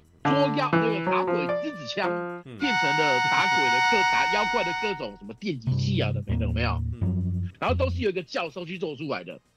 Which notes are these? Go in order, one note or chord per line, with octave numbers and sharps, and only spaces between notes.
D3
E3
F#3
F3
D5
F3
F#5 A#5
G2 C3
D#2 A2 G3 A#3
F#2 F3 F#3
F2